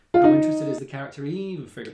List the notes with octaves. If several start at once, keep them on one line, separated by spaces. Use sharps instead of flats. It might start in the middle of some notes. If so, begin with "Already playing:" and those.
F4
D#4